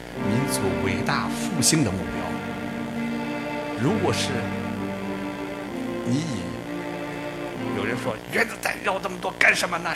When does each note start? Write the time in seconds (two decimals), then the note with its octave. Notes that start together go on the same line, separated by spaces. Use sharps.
0.13 C3 G3 A#3 D4
1.06 D3 A#3 D4
1.99 G2 D3 A#3 D4
2.92 D3 A#3 D4
3.85 G2 D3 A#3 D4
4.78 D3 G3 D4
5.71 A#2 F3 C4
6.64 D3 F3 D4
7.56 A#2 G3 C4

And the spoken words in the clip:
民族伟大复兴的目标。如果是你以有人说原子弹要这么多干什么那？